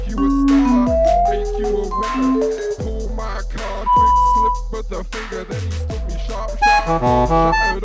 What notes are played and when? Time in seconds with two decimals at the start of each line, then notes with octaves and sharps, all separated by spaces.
0.18 C#4
0.65 B3
0.86 E5
1.05 F5
1.28 G#4
1.91 C6
2.14 C4
2.35 A4
2.58 G#4
3.86 B5
6.62 G#5
6.87 E3
7.01 B2
7.29 E3
7.52 A5